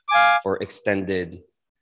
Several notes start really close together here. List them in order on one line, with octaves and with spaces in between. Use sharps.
D6 G#5 F5